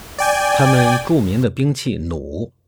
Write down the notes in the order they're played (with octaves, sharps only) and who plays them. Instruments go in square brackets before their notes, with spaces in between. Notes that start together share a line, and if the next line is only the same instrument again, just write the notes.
[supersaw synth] D5 G5 G#5